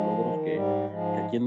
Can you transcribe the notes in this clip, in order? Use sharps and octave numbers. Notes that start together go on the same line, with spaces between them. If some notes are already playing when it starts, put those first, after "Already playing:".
Already playing: F3 G#3
D#3
G#2 G3
G#2 F3 G#3